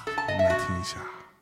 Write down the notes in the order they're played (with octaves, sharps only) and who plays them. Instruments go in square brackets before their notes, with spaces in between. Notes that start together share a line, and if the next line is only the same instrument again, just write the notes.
[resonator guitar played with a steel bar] A4
A5
D#5
E5
F#4